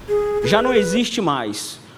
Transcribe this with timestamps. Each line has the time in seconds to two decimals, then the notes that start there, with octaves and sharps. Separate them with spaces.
0.08 G#4
0.42 G#4
0.46 B4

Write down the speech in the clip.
já não existe mais.